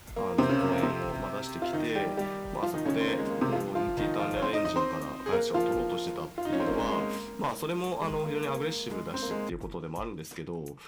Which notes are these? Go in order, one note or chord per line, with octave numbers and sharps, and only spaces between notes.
A#3
C3 C4
C#3 C#4
A#3
A#3
C3 C4
F4
D#3 D#4
G3 G4
G3 G4
F3 F4
D#3 D#4
C#3 C#4
C4
A#3
G#3
A#3
C3 C4
F3 F4
F3 F4
D#3 D#4
F3 F4
C#5
C4 C5
D#4 D#5
D#4 D#5
C4 C5
G#4
A#3 A#4
F3 F4
F4
D#4
C#4
C4
A#3
G#3
G#3
A#3
G#3
A#3
A#3
G#3
C4
A#3
G#3